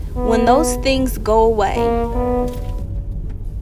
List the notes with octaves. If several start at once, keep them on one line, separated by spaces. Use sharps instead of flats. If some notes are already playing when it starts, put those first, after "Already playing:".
B3
A#3
B3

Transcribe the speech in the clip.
When those things go away,